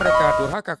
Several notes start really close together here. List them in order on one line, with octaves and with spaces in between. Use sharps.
F6 D#5 C#6 B5